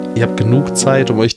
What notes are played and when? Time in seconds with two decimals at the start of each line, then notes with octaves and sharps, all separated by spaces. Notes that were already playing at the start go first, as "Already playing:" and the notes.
Already playing: F#3 B3 D4
0.21 F#3 B3 D4
0.51 A#2 F#3 A#3
0.81 A#2 F#3 A#3
1.10 C4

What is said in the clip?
ihr habt genug Zeit, um euch